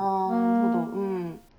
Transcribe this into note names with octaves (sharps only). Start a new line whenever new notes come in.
A#3